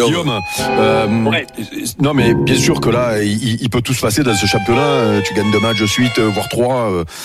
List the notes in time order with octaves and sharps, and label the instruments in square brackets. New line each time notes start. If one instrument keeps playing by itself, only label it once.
[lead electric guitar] G#5
[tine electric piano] D2 F#6 [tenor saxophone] C3 [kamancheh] B3 G4
[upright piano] D#1 C#2 C#3 A#5 G6
[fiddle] G5
A#4
A5
C#6
F5